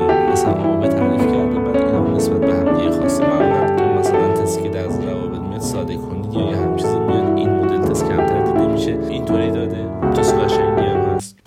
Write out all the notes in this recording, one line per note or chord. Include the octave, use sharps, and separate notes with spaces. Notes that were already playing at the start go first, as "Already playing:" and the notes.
Already playing: E2 D3 F#4 A4
G4
F#4
G2 E3 E4
E4
C#4
B3
D2 D3 B3
A3
B3
C#4
F#2 C#3 E3 B3
A3
C#4
E2 C#3 E3 D4
E4
C#4
D4
G2 D3 G4
A4
G4
F#4
G4
F#2 E3 A4
C#2 B2
C#2 B2
F#2 C#3 E3
F#4
A4
G2 E3 F#4
E4
F#4
F#4
D2 C#3 E3
A4
G4
F#4
D2 C#3 E3 E4
F#2 D3 E4
C#2 B2 F#4
A4
G4
A4
F#2 D3 G4
F#4